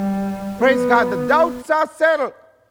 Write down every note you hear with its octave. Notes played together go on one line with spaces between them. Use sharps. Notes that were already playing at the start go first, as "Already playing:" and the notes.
Already playing: G3
B3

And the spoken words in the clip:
Praise God, the doubts are settled,